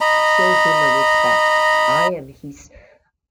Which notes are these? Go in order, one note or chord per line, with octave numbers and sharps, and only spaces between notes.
D#5 A#5 B5